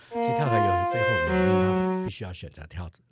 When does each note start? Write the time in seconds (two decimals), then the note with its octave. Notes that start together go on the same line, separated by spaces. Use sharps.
0.13 A#3
0.47 F4
0.92 C5
1.32 F#3